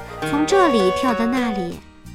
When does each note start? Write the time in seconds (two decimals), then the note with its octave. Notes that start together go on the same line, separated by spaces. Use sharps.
0.22 D#3
0.50 B3 C#5
0.79 B3
1.08 F#3
1.37 B3